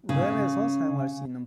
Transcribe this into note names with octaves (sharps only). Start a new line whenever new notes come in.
C#3